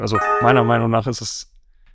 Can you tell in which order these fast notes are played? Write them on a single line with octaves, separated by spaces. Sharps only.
D#5 F#5 G#4 A5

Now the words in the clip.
Also meiner Meinung nach ist es